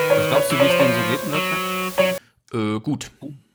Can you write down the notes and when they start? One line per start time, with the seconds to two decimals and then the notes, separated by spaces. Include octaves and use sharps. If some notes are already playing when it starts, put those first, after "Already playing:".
Already playing: D#3 B4
0.10 C#5
0.35 C#5
0.51 E3
0.60 F3 C#5
0.70 C5
0.80 C#5
1.34 F#3
1.98 F#3 C#5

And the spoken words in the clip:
Was glaubst du, wie es denen so geht in Deutschland? Äh, gut.